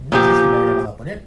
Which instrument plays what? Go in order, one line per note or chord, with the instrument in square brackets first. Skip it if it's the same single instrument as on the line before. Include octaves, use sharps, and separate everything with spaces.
[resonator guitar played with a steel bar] A#2 F3 G4